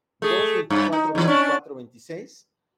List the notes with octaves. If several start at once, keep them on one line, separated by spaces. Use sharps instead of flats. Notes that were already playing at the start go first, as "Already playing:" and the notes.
A3 G#4
G2
D#4
E2 E3
C#4 D4